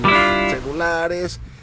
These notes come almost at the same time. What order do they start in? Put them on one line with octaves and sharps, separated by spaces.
G3 E4 D4 F4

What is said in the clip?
Los celulares,